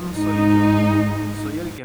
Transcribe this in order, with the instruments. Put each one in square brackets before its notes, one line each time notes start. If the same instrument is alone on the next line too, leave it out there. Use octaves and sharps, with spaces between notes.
[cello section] G#2 D#4